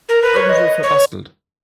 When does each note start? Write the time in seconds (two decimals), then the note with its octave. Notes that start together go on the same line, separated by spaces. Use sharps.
0.09 A#4
0.22 B4
0.36 C#5
0.49 D#5
0.83 C#5